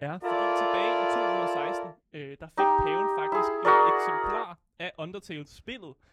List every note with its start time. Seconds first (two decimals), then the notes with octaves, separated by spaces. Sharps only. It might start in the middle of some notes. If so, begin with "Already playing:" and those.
0.23 E4 F4 A4 A#4 D5
2.57 D#4 G4 G5
3.32 E4 G#4
3.65 F#4 G#4 A#4 D5